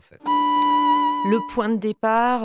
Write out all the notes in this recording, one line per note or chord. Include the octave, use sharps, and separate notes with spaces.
D4 B5